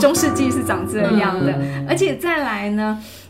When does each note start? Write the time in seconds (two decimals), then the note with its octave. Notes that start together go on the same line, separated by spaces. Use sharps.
0.16 F#2 A2 C4 E4 F#4 D6
0.99 F3
1.41 C#3